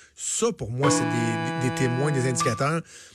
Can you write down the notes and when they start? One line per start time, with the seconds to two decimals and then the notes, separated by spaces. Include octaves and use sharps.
0.83 E3 D4 B4 C#6
2.40 D6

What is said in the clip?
ça, pour moi, c'est des témoins, des indicateurs.